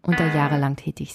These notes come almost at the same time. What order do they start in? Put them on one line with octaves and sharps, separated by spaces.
B3 D#3 G#3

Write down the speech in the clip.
und da jahrelang tätig